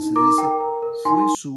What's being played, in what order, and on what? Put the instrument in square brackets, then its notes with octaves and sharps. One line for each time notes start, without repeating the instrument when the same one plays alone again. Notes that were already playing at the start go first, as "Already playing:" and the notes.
Already playing: [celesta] D#4
A#4 A#5 D6
A#4 G5 A#5
A#4
A#4
D#4 G#5 C6